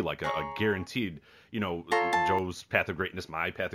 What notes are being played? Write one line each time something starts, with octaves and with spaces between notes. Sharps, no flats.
G#4 C#5 A#5
F4 A4 C#5 A#5
A5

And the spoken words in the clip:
like a, a guaranteed, you know, Joe's path of greatness, my path.